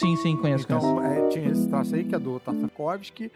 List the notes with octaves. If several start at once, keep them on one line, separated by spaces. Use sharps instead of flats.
E4 C#6
C4 D#4 G4 E5 A#5
D4 F#4 A#4 D5 D#5
F3 G#3 B3 E4
A3 D4